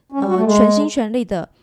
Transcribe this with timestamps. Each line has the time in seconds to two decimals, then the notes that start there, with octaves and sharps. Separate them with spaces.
0.12 C#4
0.20 G3
0.28 F#4
0.36 A3
0.45 G#3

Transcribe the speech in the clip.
呃全心全力的。